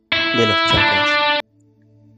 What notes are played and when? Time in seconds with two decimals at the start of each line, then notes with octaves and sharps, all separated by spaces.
0.13 E4
0.71 E4
0.78 D4